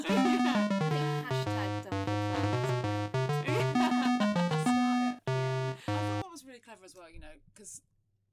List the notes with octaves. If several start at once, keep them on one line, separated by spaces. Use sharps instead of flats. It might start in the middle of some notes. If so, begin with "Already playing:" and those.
G3
C4
B3
B3
G#3
G3
D#3
D3
C3
G#2
G2
G#2
G2
G#2
B2
C3
B2
G#2
C3
D3
B2
C3
B3
B3
B3
G#3
F3
D#3
B3
C3
G#2